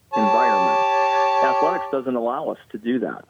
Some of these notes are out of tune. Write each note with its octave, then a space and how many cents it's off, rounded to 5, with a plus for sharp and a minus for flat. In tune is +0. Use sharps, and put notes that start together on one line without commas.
G4 +0 C#5 +0 A5 +0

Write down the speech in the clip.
environment. Athletics doesn't allow us to do that.